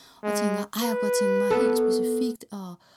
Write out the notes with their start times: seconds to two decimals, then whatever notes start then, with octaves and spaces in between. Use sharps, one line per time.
0.24 G#3
0.82 B4
1.50 B3 A4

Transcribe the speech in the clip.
og tænker, ej, jeg kunne godt tænke mig helt specifikt at,